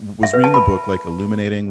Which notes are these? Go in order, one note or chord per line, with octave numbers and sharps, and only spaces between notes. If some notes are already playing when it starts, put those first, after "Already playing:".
E5
B4
A5
B5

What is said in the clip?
was reading the book like illuminating?